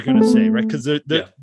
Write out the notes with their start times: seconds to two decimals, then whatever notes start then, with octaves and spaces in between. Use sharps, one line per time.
0.08 C4
0.14 A3
0.21 A4
0.27 B3
0.34 A3